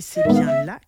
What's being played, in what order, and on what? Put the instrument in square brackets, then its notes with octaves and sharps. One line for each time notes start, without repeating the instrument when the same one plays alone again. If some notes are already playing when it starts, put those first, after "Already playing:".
[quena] D#5
[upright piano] D#3 G#3 B3 [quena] E5
[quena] F5
E5